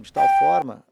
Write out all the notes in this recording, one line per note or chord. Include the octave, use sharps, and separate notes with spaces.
G5